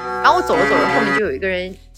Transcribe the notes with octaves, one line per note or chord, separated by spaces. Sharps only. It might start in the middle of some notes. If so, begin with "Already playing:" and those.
Already playing: B2
C#3
B2
C#3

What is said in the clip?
然后我走着走着，后面就有一个人